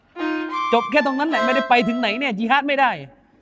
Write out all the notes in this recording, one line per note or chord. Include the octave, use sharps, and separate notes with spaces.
D#4 F4
C6 D6
A5
C5 E5
E5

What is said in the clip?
จบแค่ตรงนั้นแหละไม่ได้ไปถึงไหนเนี่ยจิฮาดไม่ได้